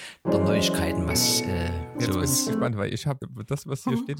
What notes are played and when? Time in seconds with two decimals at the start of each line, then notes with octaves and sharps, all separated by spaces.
0.25 E3 F#3 G#3 C#4 C5 D5
1.06 B2 A4 C#7
1.95 C4 D4
2.47 A3